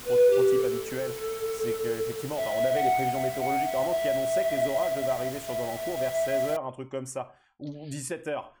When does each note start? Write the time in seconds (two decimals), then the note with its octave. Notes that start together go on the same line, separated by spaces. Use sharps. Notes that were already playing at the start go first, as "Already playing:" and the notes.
0.05 B4
0.30 G4
0.57 A4
2.36 E5
2.75 F#5
3.14 E5
3.31 E5
3.40 F#5
3.65 E5
3.91 E5
5.46 E5